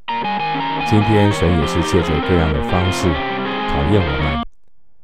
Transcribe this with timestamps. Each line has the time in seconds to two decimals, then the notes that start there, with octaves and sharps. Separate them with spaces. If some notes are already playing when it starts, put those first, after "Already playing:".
0.09 A#2 A#5
0.24 G3 G#5
0.39 D#3 G#5
0.54 C#4
0.60 A#5
0.70 D#3
0.81 G#5
0.86 A#3
1.00 D#3 G#5
1.16 D#4
1.31 D#3 C#5
1.47 A#3
1.61 F3 G4
1.78 D#4
1.83 G4
1.92 F3
1.99 A#4
2.03 C4 G#4
2.23 C4 A#4
2.38 G#3 A#4
2.54 A#2
2.69 F3 G4
2.85 C3 F4
3.00 C#4
3.14 C3 G4
3.30 G3
3.45 C4 G#4
3.61 G#3
3.77 C#3
3.92 F3
4.01 C5
4.07 D#4 A#4
4.21 A#3 C#5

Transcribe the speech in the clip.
今天神也是借着各样的方式考验我们。